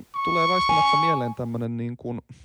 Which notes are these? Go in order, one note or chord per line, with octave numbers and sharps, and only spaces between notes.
C#6
G#5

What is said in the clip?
tulee väistämättä mieleen tämmöinen niin kuin